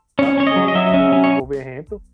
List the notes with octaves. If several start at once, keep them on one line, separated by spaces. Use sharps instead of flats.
C#4 C#5
C#4 C#5
D#5
F#3
D#5
F#3 E5
C#4
C#4
C#5